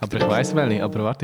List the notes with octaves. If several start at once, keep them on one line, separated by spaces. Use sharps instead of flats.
D#3 F3 F#3 D4 A4 C5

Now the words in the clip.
Aber ich weiss welche. Aber warte,